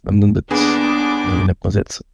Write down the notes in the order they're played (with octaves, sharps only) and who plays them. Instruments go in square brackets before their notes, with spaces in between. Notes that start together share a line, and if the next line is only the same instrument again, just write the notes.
[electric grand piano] D#2 B3 G#4 [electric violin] D4 D6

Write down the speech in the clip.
Wir haben dann mit, ja, wie nennt man es jetzt?